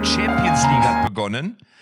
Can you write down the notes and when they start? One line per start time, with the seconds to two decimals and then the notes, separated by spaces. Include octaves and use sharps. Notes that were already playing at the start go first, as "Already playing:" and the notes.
Already playing: D#2 C#3 G#3 D#6
0.28 F5
0.46 G#5
0.64 A#5
0.82 G#5